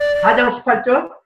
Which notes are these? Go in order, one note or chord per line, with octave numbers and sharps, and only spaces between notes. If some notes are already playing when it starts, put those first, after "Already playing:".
Already playing: D5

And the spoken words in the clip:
4장 18절.